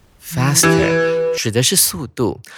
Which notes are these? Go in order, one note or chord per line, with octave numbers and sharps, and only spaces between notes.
E3
E3 G4
B4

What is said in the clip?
faster 指的是速度，